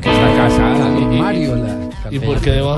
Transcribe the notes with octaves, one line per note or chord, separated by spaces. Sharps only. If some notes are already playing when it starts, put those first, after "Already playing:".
B3 D#4 A4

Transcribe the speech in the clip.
que Está no, casada. Carlos Mario, la, ¿Y por qué debajo